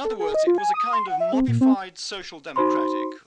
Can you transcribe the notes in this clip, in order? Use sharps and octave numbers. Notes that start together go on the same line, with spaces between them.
A4
G#4
D#5
F4
G#5
D#6
C6
F#5
E5
C4
A#2
C4
D#4 F#4 C5 B5 C6